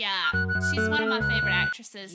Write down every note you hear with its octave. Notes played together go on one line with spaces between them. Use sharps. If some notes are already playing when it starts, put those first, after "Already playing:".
F6
F#2 F#6
F#6
F#2
F#6
A3 F#6
F#6
A3
F6
C#2 F#6
C#2